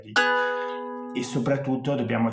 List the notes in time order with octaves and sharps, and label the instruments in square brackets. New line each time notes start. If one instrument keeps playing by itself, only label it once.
[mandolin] B3 G#4 F#6